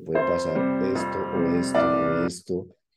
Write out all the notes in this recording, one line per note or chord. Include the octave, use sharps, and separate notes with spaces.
F2 C5
C3 G3
F2
C3 G3
C2 D5